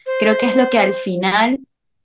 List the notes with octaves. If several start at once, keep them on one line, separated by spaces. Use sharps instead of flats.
C5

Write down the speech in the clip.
creo que es lo que al final